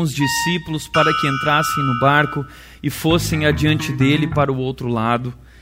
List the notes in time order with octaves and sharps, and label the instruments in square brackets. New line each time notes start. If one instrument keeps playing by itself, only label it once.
[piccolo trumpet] A#5
[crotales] D#6 E6 F#6 D7 F7
[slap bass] G#1
F#2
D#2
A2
D#3
B2
E3
G1